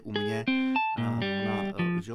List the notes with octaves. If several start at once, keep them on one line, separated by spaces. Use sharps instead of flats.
G#4
C4
A5
A#2
G3
F3